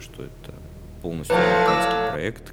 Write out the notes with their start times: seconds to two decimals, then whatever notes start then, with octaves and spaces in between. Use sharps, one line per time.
1.30 A2 F3 F#3 B4
1.66 D6 E6